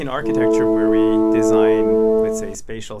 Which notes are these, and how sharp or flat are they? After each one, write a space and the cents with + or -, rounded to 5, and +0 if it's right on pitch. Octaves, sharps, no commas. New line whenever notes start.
A3 +0 E4 +0